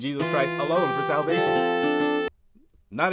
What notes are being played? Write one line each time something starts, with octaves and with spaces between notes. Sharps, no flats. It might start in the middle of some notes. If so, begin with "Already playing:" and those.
E3 F4
G4
F3 A4
G3
F3
C4
D4
D4